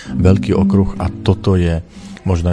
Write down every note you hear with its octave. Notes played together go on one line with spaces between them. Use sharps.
C2 B2
G3
F#2 A2
D2
F#3 G3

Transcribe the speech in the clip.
veľký okruh a toto je možno